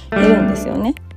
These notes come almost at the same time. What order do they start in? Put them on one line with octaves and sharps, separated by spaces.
A3 G3 D4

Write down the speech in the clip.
減るんですよね。